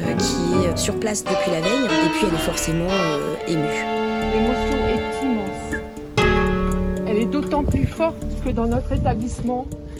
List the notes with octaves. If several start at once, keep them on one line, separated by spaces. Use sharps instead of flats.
A#2 C#3 E3
B3 C#4 G4 G#4 C5 C#5
G2 C#3 G3 D5
E2 B2
F#4
B3 D5
B4 D#5
D#4 E4 A4
B2 F4
D3
G3 A3 G4
A3 A4 C#5 F5 G5
F#3 G#4